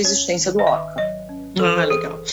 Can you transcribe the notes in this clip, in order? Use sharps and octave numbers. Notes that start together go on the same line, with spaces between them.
C#4 C#5
D#3
D#5
D#3 E5
F#3 D#5
C#4
E3 A4
C5
A4
E3 G#4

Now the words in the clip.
existência do OCA. Ah, legal.